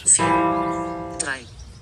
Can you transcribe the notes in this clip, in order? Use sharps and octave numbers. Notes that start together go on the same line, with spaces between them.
E3 F3 G3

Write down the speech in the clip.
4, 3,